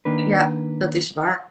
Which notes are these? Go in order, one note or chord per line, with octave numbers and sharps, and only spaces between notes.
D#3 A#3 D4 B4